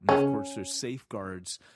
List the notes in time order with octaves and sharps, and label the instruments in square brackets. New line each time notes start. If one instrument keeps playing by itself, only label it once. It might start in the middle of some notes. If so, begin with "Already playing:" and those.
[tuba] C#3 [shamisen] C#4